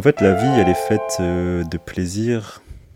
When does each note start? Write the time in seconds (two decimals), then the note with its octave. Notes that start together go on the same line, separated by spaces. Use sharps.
0.17 E5
0.22 A4 F5
0.39 F#5
0.47 C5 E5 G#5 C6
0.56 G5
0.72 A4
0.96 C5 E5 G#5 C6